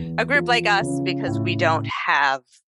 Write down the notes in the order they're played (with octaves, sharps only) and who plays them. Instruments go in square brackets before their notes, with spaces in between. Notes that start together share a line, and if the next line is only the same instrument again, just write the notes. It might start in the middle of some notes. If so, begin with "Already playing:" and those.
Already playing: [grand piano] E2
F3
C#3
A2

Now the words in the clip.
a group like us because we don't have